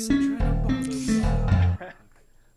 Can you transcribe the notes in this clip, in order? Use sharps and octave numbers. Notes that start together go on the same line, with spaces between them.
C#4
D#1
C4
A3
D#1
F2